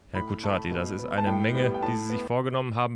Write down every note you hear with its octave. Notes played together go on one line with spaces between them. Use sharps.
A2 B5
A3
B2
B3
A5
A2 G5
G3 B3
G5
A2 A5
B3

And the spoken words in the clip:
Herr Kutschaty, das ist eine Menge, die Sie sich vorgenommen haben.